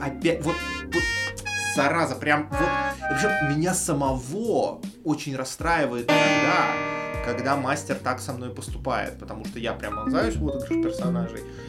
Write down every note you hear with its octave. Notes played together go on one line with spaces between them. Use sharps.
F4
A#4
G#5
C#4 D4 C#5 G#5
D#5 G5
D#3 D4
D#6
C4
E4
D2
C#5
E4
C5
F3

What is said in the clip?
опять вот, вот зараза, прям вот, и причем меня самого очень расстраивает иногда, когда мастер так со мной поступает, потому что я прям вонзаюсь в отыгрыш персонажей.